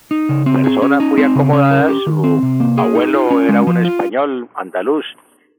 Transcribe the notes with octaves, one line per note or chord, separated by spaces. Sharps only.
D#4
C#3
C4
G#4
C#4
D#4
C4
C#3
C#4
A#4
G4
D#3
C4
C3
A#3
G#4
D#4
F4
C#4
G#3
F3
F4